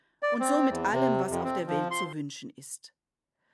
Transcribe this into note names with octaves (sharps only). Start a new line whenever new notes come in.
D5
C4
E2
C3
F2
C4
F3
C6